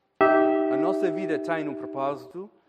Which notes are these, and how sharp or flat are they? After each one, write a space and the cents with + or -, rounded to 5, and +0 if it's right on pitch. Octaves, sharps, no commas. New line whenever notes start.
D#4 +0 G4 -15 E5 -15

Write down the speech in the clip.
A nossa vida tem um propósito